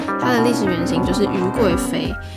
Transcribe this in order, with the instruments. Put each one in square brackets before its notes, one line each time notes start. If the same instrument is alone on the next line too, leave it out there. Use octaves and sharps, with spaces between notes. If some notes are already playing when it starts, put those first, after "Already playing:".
Already playing: [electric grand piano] C#4 D#4
[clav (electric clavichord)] G3
[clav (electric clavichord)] B2 [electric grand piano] D4 E4
[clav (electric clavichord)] B2
[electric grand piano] C#4 D#4
[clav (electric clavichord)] B2
D#4
[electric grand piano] C4 D4
[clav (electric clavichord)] G3
[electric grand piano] B3 C#4
[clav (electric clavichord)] B2
G3
B2
B2
[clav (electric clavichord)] C#2 [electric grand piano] B3 C#4
[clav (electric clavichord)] G3